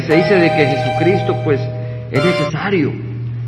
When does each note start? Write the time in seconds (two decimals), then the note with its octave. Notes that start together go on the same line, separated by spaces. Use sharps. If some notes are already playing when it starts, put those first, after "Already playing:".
0.10 G#3 B3 G5
2.15 D3 C6 D6 F6